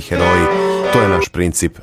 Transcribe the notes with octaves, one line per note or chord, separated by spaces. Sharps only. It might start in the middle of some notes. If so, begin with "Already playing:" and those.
C#4
G3 B3
F#3 A3
G3 B3